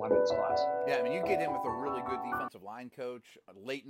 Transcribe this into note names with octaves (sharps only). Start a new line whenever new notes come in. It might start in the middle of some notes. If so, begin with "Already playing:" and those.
Already playing: A4 B4
B4 D5
C#5 E5
D5 F#5
E5
D5 F#5
G5 B5
A5 C#6
C#6 E6
C#6 E6
D6 F#6